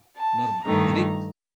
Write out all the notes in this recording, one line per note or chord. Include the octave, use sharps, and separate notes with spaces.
A5
G2 D#3 A3 D#4 A#5